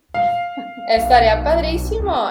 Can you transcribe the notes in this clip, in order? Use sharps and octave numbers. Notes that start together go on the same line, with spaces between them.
F5
B1
C#2